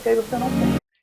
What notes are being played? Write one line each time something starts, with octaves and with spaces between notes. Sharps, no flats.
D#2 C#3 F#3 A#3 C#4 D#4 D#5